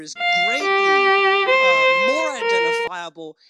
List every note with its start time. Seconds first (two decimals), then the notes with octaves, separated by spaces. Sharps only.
0.18 F5
0.63 G4
1.49 C5
2.41 A#4